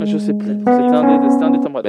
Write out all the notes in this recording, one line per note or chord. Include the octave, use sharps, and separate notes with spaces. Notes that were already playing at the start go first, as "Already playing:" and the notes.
Already playing: G#3
B3
C#4